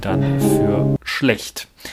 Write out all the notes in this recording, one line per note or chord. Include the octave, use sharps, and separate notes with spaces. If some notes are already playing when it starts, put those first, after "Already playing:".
C#3
G#3 D#4 G4
C#3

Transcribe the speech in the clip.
dann für schlecht.